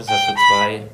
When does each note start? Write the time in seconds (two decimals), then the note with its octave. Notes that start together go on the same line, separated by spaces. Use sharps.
0.09 G5
0.38 B5